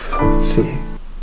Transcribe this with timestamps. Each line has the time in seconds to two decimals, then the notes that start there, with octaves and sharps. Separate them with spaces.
0.13 D6
0.19 E3 A3 D4 B5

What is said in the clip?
c'est-